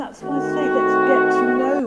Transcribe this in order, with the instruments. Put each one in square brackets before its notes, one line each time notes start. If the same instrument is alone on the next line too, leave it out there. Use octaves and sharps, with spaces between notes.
[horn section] D#3 A3 C4 F#4